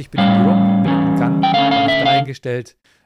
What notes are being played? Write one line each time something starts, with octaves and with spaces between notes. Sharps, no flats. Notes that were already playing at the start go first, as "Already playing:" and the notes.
A2 G3 C#4 F5
E3 G3 C#4
G5
D3 A3 C#4 F5
F5
E5
F5